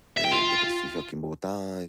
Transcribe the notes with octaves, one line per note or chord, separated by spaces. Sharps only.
E5
G5
F4